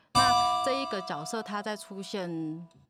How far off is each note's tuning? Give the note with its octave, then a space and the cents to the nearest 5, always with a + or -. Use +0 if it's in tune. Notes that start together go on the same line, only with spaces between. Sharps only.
E4 +0 F#5 -40 D6 +0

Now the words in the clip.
那这一个角色他在出现